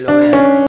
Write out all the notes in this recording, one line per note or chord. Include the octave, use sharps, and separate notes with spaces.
D4
C#4